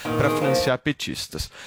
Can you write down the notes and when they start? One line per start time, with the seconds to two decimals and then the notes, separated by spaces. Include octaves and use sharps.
0.05 A#2 D#3
0.23 D#3 G#3
0.41 F3 A#3